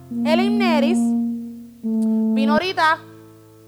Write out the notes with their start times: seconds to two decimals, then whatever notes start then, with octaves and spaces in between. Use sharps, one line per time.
0.11 A#3
1.85 A3